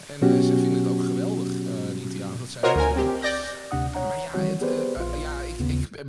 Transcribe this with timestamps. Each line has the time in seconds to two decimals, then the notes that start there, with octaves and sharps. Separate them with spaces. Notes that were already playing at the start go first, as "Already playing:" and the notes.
0.22 B2 F#3 B3 C#4 F#4 G4
2.63 F4 F#4 A#4 C5 C#5 D#5
2.76 D2 A#4 G#5
2.96 C4 G4
3.22 D5 G6 A#6
3.71 D2 C3 D4 F#5 D#6
3.95 C#5 F#5 A#5
4.34 D#3 E3 G3 C4 F#4 C#5
4.61 B3 G4 G#4 B4 C5 D5
4.97 A#1 F4
5.60 D#2 C#3 B3